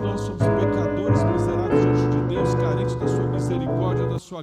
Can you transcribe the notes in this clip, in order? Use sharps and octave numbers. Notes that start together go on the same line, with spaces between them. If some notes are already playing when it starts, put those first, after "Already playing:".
Already playing: A1 G#2 G#3 B3
A1 G#2 G#3 B3 E4
D4
D4
A1 G#2 G#3 B3 D4
E4
F4
F4
G#4
E1 D2 D3 F3 B3 A4
C5
E1 D2 D3 F3 B3 B4
B4
B4
E1 D2 D3 F3 B3 G#4
G#4
F4
D4
C4
E1 D2 D3 F3 B3 E4
G#4
B4